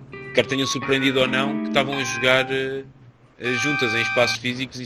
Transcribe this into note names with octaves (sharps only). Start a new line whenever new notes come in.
G4
C#6
C#3 G#4 A#4 F6 F#6
G#3 A3 D#4 E4 G4
G4 G5 G#5 C6
G5 D6 D#6